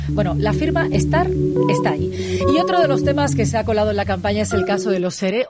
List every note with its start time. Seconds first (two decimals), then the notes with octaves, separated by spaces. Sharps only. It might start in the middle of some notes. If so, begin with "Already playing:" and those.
Already playing: D2
0.09 D3
0.29 D2
0.50 F#3
0.72 D3
0.93 D2
1.14 F#3
1.35 D3
1.56 D3 B4
1.78 F#3
1.99 F#2
2.19 F#3
2.40 F#3 C#5
2.61 F#3
2.83 D3
3.04 F#2
3.25 C#3
3.46 F#2
3.68 F#2
3.88 F#2
4.09 F#2
4.31 F#2
4.51 F#3 F5
4.73 F#3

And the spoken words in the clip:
Bueno, la firma Star está ahí. Y otro de los temas que se ha colado en la campaña es el caso de los SERE.